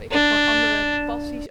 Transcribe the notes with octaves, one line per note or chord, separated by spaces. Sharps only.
D4